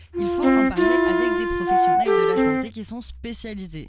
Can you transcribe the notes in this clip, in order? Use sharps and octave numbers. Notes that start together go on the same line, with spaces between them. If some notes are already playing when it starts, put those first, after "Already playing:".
F4
C4
E4 F4
F#5
G4 A4
C4